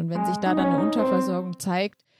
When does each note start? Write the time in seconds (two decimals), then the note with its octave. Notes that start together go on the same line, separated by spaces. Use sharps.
0.15 G#3
0.46 D#4
0.57 C#4
0.78 D#4
0.98 C4